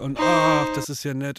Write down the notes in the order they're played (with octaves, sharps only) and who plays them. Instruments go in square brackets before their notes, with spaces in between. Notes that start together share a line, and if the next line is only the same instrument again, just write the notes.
[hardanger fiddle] D#4 C5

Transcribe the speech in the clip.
und ach, das ist ja nett.